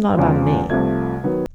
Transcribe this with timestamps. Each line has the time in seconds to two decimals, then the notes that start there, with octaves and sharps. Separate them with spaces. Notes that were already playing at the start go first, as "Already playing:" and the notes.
0.16 E2 C#3 F3 G#3
0.70 C2 C3 F3 A3 G#6
1.24 D#3 F#3 B3